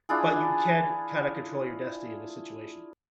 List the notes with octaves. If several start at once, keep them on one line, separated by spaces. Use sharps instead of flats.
D4 E4 F4 G#4